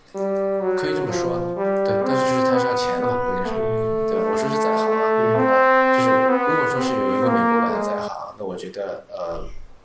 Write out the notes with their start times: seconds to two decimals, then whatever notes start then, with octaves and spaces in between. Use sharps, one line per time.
0.15 G3
0.62 F#3
1.09 F3
1.56 G3
2.03 C4
2.51 B3
2.98 B3
3.45 A3
4.41 A3
4.89 A3
5.36 C4
6.30 B3
6.77 C4
7.24 A#3
7.72 G#3